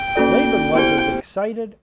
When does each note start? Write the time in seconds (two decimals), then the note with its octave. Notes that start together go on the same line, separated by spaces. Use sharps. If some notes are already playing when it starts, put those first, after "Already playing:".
Already playing: G5
0.16 A#3 C#4 F#4 A4 D5
0.75 B3 E4 G4 C5 G5